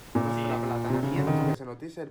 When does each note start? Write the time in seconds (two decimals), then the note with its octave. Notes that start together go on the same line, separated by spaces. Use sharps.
0.15 A#2
0.90 C3
1.03 C#3
1.15 D3
1.27 D#3